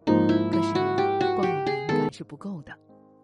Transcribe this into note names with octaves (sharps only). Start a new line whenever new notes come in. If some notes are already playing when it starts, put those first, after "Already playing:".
G#2 F3 A#3 D#4
E4
E4
F#4
G4
F#4
G4
G#4
D#3 G#3 B3 A4